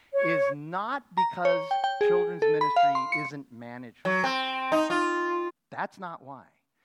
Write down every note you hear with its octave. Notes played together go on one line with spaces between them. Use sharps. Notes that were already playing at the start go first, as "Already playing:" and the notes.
C#5
A#5
C#5
G5
G5
G#4
A4
B5
F5
C6
C#7
F#3
C4
D#4
F4